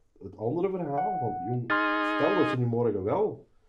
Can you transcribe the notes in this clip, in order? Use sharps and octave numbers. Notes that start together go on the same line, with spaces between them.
F#5
D#4 G#4 C6 F6 A6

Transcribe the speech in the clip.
het andere verhaal van, jong, stel dat ze nu morgen wel